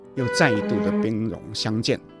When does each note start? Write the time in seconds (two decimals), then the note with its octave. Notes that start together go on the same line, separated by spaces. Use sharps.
0.19 B4
0.59 G#3